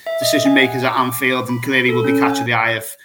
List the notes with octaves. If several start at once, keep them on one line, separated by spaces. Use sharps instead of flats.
E5
D#5
G#5
F#5
D6
B5
A4
C#4
G#5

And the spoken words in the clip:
decision makers at Anfield, and clearly will be catching the eye of,